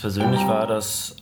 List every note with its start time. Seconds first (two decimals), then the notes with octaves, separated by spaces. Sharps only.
0.20 G3 C4 G5
0.36 A#5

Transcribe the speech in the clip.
persönlich war das